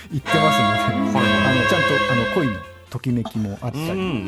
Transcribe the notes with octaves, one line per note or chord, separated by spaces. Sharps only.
G#2 E4 C#5 F5
C5 C#5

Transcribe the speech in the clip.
言ってますので、うん。はいはい。あのちゃんとあの恋のときめきもあったり、うん。